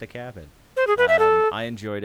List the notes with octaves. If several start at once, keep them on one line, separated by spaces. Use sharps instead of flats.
C5
G#4
B4
E5
A4